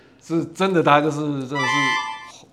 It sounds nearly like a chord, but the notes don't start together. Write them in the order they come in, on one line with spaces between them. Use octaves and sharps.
B5 D6 A5 C6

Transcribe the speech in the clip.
是真的，大家就是真的是